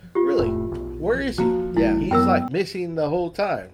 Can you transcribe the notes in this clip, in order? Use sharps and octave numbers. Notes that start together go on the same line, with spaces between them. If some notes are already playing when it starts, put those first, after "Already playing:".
F4 G4
F1 A2
B1
F3 A#3 F#4
G#1 G#3 E4
F#2 B3 A#4 G5 E6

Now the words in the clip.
"Really? Where is he? Yeah. he's like missing the whole time.